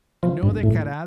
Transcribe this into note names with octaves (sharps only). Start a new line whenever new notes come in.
F3
G2
A2